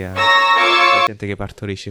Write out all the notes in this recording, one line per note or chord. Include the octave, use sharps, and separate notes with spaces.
C#5 A#5 C#6 E6 A#6
F4 C#5 C#6 D6 E6 C#7